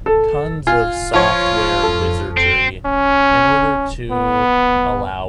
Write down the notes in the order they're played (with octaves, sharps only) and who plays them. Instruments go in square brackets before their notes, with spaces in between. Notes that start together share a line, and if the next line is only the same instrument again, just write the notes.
[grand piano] A4
[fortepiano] F4 [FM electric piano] G#5
[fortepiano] F3 C#5 [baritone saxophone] F4 [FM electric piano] F5
[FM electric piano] F2 A4
[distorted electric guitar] C4
[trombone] C#4
B3